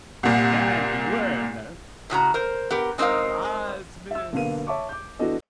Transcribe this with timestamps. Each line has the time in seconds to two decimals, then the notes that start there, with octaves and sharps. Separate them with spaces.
0.23 C2 A#2
2.10 A2 C#3 F#4 A#5
2.34 A#4 C5
2.70 B3 G4 A#4
2.98 G#3 C4 D#4 G#4 A#4 F5
4.11 E5 E6
4.33 B1 D3 A#3 B3 F5 D#7
4.67 C#5 E5 A5 C#6 D6
4.89 D6 G6
5.19 E3 B3 D4 F#4 A4 D#5